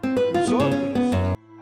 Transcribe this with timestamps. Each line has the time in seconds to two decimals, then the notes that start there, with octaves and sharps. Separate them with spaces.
0.03 C4
0.17 B4
0.34 F4
0.47 B3
0.60 C#3
0.71 C#4
0.95 B3
1.12 F#2